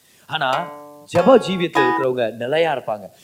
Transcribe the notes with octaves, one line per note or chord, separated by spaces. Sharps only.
D3
B2 C#4
B3 E4 G#5 B5 A#6